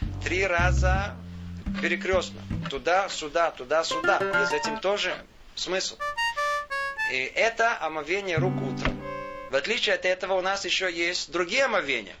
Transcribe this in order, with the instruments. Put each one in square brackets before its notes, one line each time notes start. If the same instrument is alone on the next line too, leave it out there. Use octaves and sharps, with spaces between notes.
[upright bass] F#1 D3
C2 A#2
F2
G3
G2
E3 F3
[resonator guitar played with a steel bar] C5
F4
G3
F3
A#5
A3
[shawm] D5
A#5
D5
C#5
A5
[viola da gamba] G2 B3 [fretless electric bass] C#3 C4
[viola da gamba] C5 C#5